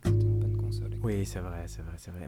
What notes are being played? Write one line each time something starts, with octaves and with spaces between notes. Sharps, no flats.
G#1 F4